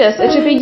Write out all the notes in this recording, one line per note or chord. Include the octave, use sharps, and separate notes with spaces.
F#4
D#4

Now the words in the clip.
us. It should be,